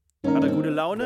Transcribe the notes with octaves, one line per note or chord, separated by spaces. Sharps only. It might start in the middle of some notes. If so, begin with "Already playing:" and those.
D#3 A#3 C#4 D#4 A#4
C#4
C4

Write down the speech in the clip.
Hat er gute Laune?